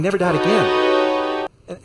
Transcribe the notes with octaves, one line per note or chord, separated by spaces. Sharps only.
D#4 F#4 G4 A4 B4 C#5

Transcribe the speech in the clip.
never died again. And